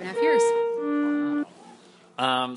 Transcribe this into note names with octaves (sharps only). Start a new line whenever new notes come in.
A#4
D4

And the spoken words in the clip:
and a half years. Um,